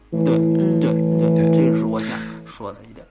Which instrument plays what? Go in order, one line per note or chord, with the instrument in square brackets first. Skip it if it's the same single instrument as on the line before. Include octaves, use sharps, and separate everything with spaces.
[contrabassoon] A2 [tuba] E3